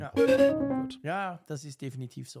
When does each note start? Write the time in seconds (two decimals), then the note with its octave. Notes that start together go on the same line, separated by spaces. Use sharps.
0.16 C#4 A#4
0.27 C#4 C5
0.38 C#4 C#5
0.49 D#4
0.60 C#4
0.70 C4